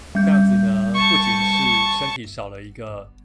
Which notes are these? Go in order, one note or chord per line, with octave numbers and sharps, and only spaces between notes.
G3 G6
A5 C#6